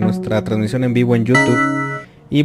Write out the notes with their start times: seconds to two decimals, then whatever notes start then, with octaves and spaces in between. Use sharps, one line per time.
0.02 F#3
1.34 C#3 D#4 E6 F#6 B6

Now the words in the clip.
nuestra transmisión en vivo en YouTube. Y